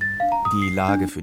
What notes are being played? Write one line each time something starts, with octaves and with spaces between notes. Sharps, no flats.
A6
F5
A#5
D#6
C7
D4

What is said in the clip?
Die Lage für